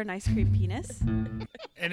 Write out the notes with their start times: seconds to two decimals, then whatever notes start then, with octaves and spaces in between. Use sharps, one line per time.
0.26 A2
0.42 G2
1.01 A#2
1.07 A2